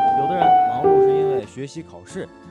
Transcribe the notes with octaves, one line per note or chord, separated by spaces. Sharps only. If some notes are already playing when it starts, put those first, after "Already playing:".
Already playing: G5
F#5
G4